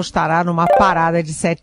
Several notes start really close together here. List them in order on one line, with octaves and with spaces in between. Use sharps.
F5 D5 G5 C5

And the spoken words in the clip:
estará numa parada de 7